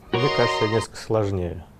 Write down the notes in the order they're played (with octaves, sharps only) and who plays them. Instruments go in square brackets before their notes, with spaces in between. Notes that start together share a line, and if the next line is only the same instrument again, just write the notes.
[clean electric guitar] F#4 A#4 C#5 [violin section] D#5 A#5 C6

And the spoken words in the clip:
Мне кажется, несколько сложнее.